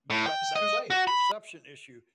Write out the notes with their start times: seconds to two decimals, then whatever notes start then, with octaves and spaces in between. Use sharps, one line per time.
0.10 A2
0.26 G5
0.56 D#5
0.90 F#4
1.07 B5